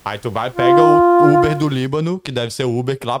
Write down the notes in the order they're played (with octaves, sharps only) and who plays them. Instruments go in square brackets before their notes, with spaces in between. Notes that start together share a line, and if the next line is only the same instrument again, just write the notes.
[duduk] F4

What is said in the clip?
Aí tu vai, pega o Uber do Líbano, que deve ser o Uber que lá